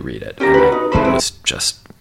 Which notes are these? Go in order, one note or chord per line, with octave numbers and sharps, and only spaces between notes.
C#4 G4 A#4 A#5
F#4 B4
D#4
F2 E3 G#3 A4 C5 B5
C4 E4